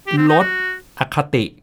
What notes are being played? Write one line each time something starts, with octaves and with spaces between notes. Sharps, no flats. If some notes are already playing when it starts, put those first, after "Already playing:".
G4
C4
D#4
F#4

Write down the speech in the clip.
ลดอคติ